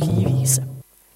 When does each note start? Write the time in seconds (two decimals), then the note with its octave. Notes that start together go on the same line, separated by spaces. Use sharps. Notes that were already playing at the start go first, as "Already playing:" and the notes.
0.01 D#3
0.10 A2
0.18 G#2
0.26 C3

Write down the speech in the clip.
hinweisen.